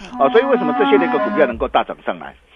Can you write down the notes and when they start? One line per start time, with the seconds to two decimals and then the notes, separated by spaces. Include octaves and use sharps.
0.10 B3
0.32 B3
0.53 B3
0.75 C#4
0.97 B3
1.18 G#3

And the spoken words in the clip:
哦，所以为什么这些的一个股票能够大涨上来？